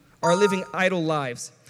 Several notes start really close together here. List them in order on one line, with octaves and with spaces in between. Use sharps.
A#5 F6 D#6